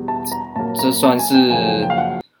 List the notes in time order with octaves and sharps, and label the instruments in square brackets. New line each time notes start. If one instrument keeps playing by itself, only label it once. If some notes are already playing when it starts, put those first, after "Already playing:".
Already playing: [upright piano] E2 B2 G3 B3
A5
A#5
A#2 F#3 A#3 A5
A#5
A5
G#5
G5
F#2 C#3 F3 A#3 G#5
G5
G5
F5
F#5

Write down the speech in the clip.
这算是